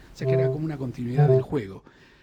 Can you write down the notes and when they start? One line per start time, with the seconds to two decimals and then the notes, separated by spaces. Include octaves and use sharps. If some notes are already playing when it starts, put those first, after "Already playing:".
0.23 C3
1.18 D3
1.28 C3